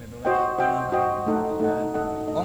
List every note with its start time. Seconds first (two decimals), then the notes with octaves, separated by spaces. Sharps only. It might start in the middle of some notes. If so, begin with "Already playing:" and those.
0.25 F#4 C5 D#5 G5
0.58 F#4 C5 D#5 G5
0.92 F#4 C5 D#5 G5
1.26 A3 D#4 A4 D#5 F#5
1.60 A3 D#4 A4 D#5 F#5
1.94 A3 D#4 A4 D#5 F#5
2.28 D#4 D#5